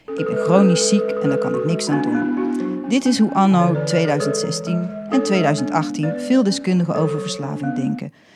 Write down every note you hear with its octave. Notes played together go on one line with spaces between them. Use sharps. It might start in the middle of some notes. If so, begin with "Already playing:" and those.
C#4 A4
B4
A4
G#3 B4
A4
C#4 B4
A4
B4
G#3 A4
B4
G#3 A4
B4
A4
G#3 B4
A4
C#4 B4
F#4 A4
G#3
E4
B3 D4 F#4
E4
B3
E4
B3 D4 F#4
F#3
C#4
C#4
C#4
F#4
E4
D3
A4 C#5
E3 B4 D5
B4 D5
E3
G#4 B4
G#3 A4 C#5
E3
G#3
G#3
D4 A4 C#5
G#3
D4
B3
B3 B4 D5
G#3
C#4
F#3
F#3 A4 C#5
F#3
D4
B3